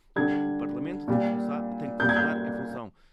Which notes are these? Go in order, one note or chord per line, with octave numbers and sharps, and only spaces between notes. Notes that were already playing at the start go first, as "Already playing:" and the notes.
D3 G3 G#6
A#2 G3
A#2 G3 G6
G#6
G6